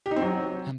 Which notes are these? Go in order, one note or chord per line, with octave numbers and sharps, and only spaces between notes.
G4
D#4
C4
F#3